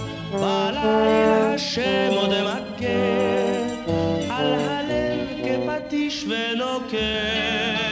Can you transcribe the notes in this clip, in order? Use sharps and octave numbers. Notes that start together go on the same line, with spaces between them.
G3
A3
G3
G3
E3
D3
B2
B2